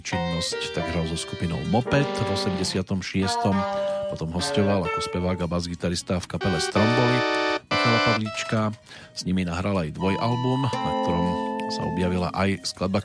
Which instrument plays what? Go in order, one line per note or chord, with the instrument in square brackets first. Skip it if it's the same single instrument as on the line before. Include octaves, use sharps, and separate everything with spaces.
[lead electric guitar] C5 [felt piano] F#5 A#5 A#6
[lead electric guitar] G4 [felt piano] A#4
[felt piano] E4 D5 F5
[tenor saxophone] G3 [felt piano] G#3 A#3 A#4
[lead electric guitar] B3 G4
C#3 F3
[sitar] A#3
G3
C#3
A4
[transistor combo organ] F#4 G4
D#4 F#4 A4 D5
D4 B4 C5 E5 F#5 D6
E5
[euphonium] E3 [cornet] A5 [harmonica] B5
[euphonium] A3 [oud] C4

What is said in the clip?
činnosť, tak hral so skupinou Moped. V 86. potom hostoval ako spevák a bas-gitarista v kapele Stromboli Michala Pavlíčka. S nimi nahral aj dvojalbum, na ktorom sa objavila aj skladba,